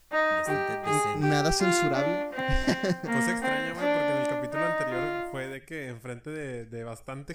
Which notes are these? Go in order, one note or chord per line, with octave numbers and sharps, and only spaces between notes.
D#4
G4
G#4
G4
F4
D4
C4
A#3
C4
D4
D#4
F4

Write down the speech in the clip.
Bastante decente. nada censurable. Cosa extraña, güey, porque en el capítulo anterior fue de que enfrente de, de bastante